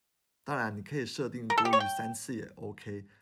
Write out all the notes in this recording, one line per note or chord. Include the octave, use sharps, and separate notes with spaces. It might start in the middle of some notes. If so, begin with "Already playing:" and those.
A#4
A4
G4
C#5
G5